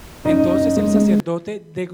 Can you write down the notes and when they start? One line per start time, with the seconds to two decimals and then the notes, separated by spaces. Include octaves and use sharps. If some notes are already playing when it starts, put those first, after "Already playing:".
0.25 F#2 D#4 D#5
0.43 F#2
0.60 F#2
0.77 G#3
0.94 G#3